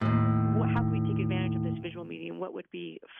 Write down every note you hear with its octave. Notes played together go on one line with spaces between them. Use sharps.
D#2 A2